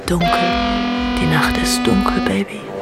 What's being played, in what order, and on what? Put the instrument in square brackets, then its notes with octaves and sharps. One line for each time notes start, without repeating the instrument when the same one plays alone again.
[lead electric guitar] B3 F5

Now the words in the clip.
Dunkel. Die Nacht ist dunkel, Baby.